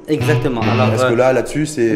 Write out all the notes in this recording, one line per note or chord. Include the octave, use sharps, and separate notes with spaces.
B2
A2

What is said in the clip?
Exactement. Alors, est-ce que là, là-dessus, c'est.